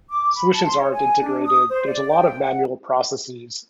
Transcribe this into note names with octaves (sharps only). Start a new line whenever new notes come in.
D6
B5
A5
C6
C#5
G#5
D4
D#6
C5
D5
G5
F#5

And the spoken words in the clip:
Solutions aren't integrated. There's a lot of manual processes.